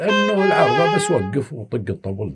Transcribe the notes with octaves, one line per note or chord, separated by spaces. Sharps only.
C5
G#4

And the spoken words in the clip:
أنه العارضه بس وقف وطق الطبل.